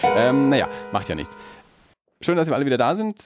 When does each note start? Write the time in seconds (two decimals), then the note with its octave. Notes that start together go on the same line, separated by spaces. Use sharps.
0.03 G#3 A#4 B4 F#5